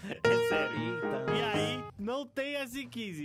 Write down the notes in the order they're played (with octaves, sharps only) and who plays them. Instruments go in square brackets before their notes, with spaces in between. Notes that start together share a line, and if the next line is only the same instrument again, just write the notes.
[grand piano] A#2 [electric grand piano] A#4
[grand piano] G#3 D#4 G4
A#2
G#3 D#4 G4
[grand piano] G#1 [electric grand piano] G#4
[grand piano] G#2 D#3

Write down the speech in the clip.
É sério. Eita, E nós. aí, não tem S15.